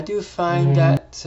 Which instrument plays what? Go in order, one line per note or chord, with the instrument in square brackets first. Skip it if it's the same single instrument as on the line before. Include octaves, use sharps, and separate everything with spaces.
[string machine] C#3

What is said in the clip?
do find that